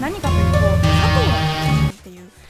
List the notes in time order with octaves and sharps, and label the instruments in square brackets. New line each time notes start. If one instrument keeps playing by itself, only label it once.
[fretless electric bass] G1 E2 G#2 [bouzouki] F4 C#5
[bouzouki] D5
[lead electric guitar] D#3 [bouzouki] G4
[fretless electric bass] D2 [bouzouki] C#4 G#4